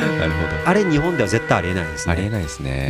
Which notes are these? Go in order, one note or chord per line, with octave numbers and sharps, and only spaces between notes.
D#3 B4